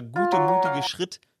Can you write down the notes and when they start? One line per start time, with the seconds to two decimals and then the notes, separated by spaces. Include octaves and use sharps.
0.16 F4
0.32 F#3
0.48 F#3
0.65 F5